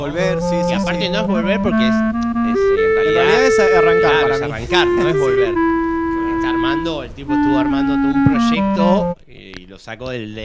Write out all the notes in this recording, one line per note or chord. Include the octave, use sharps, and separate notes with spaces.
E3
F3
G3
F3
G3
A3
G3
A#3
A3
A#3
A#3
G4
A4
F4
G4
G4
F4
E4
D4
D4
C#4
C#4
A#3
G3
G3
F3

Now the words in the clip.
Volver, sí, Y sí. aparte sí. no es volver porque es, es eh, en En realidad... realidad es arrancar Claro, para es mí. arrancar, no es Sí. volver. Porque está armando, el tipo estuvo armando todo un proyecto y lo sacó del- de